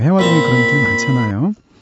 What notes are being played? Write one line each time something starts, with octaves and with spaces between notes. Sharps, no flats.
A#2 C4 A#5 B5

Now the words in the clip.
해화동에 그런 길 많잖아요.